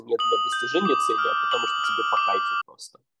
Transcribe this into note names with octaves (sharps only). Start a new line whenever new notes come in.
D#6 F#7
G6
D6
F6
D6 F#7
F6
D6